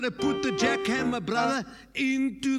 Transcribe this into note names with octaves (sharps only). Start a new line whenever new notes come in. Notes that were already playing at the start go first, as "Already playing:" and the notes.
D#2 G4
D#3 A#3 F4
D#2
D#3 A#3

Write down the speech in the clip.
to put the jackhammer, brother, into